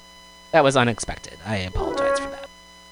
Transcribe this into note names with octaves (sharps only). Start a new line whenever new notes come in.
A4
G4
E4
B4
C#4